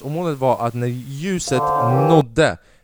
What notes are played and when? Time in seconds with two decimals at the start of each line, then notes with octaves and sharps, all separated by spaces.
1.47 D3 F5
1.63 C5
1.75 C#4 D#4
1.90 E3 A#3 G4